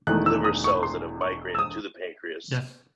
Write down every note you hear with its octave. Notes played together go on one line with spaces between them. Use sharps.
E1 E2 D#3 A3 D#4 F#6
E6
D#6
C#6
C6
C#6
E6
D#6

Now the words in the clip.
liver cells that have migrated to the pancreas Yes.